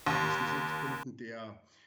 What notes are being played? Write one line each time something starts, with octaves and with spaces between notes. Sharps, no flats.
D#2